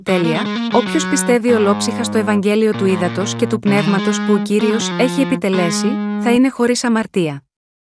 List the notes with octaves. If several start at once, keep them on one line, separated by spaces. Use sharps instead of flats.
F#3
A#3
G#3
G#3
A#3
G#3
F#3
G#2
A#2
G#2
A#2
A#2
C#3
D#3
F3
G#3
A#3
G#3
F#3
F3
G#3